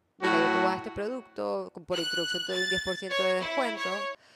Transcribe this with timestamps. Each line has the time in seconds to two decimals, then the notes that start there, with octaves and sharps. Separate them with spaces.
0.22 A2 F#3 F#4
1.95 F#6
2.52 A6
3.10 C#5
3.39 E4
3.77 C#5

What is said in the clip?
mira, yo te voy a dar este producto, por introducción te doy un 10% de descuento